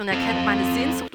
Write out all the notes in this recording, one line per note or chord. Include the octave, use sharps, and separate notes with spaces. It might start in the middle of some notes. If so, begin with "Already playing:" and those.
C4 A4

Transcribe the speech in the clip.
und er kennt meine Sehnsucht